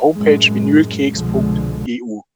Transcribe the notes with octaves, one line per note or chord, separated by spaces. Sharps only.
F#2 A2 G#3
C2 B2 D3 F3 G#3